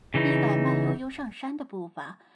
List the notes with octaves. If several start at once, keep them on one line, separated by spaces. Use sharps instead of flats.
C#3 E3 D#4